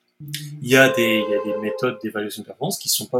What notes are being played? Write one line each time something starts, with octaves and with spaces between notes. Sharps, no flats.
D3 D#3
G#4 A4 C5